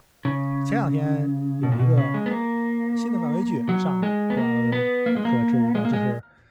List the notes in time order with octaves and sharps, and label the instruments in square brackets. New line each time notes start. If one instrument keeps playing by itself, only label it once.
[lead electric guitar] C#3
B2
A#2
B2
C#3
G#3
B3
A#3
F#3
G#3
B3
A#3
B3
A#3
G#3
A#3
G#3
A#3
G#3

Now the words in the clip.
前两天有一个新的漫威剧上了，不知道各位知不知道，就是